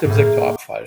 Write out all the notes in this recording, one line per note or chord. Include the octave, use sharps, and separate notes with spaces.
G#2
A2
A#3